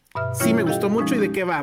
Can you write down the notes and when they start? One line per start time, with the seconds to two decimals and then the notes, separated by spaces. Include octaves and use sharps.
0.15 G2 B2 E5 F6
0.40 E3 G3 C#4 E4 F4 C#5
0.66 E4 G4 A4 D#5 F5 G5
0.98 F3 G#3 C#4 D#4
1.18 G4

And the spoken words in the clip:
sí me gustó mucho. ¿Y de qué va?